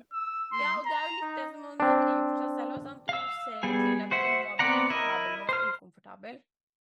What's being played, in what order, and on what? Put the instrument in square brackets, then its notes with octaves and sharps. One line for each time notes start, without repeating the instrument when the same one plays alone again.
[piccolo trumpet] E6
C6
A#5
D#4
[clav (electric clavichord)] C4 D4
[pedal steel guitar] F5 E6
G3 B3 G#4
F#4 C5 E5 F#5
B3 C4 D5 F#5 A#5
E4 A#4 D#5
C5 F6